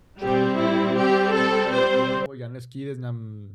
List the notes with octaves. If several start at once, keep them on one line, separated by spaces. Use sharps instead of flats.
G3 C4 G4
E4
G4
A4
C5